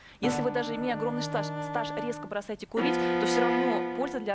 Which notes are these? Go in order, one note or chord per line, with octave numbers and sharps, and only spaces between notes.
D3 D#3 B3 D4
F3 B3